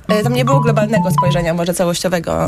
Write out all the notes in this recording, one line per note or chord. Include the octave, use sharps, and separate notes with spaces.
F#3 C#6
C#3
C#3
C#6
D3 B5
D3
A3
F3 A5
D3
B5
D3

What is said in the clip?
Tam nie było globalnego spojrzenia, może całościowego.